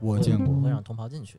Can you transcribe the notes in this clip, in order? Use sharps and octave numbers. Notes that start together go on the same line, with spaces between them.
F3
D#3
A3
C4
C#3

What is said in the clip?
我见过，不会让同袍进去。